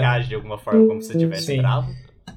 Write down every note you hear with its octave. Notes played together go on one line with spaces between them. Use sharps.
A3
E3